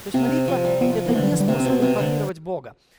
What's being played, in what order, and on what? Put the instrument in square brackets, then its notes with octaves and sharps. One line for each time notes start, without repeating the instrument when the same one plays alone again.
[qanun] C3 [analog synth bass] C4
[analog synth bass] B3
C4
[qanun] F3
G3
[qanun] F3 [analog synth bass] B3
[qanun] F3
[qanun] E3 [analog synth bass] B3
[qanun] D3 [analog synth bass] A3
[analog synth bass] G3
F3
G3
[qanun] C3 [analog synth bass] A3
[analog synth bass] C4
[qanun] B2
[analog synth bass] C4
[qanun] C3 [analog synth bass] C4
[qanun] D3